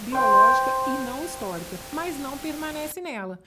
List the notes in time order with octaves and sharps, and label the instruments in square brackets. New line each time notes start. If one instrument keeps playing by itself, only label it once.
[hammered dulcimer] C5 G5